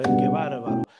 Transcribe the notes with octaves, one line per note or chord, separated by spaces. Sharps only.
C#2 B2 G3 B3 D4 F#5
B2 A3 C#4 E4 G5